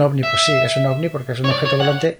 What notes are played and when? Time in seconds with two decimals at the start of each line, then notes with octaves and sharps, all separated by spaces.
0.23 E5
1.44 C#5
1.51 D5
1.65 C#5
1.80 F#5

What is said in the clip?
ovni, pues sí, es un ovni porque es un objeto volante